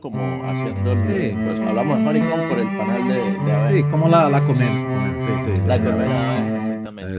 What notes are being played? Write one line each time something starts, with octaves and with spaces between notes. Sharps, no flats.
C3
C3
G2
A2
A2
G3
A3
E3
G3
D3
D3
G3
D3
C3
C3
C3
G2
A2
C3
A2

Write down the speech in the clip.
Como haciendo el, hablamos de honeycomb por el panal de, de abeja. Sí, como la, la comena, sí, sí. La comena de abeja, exactamente.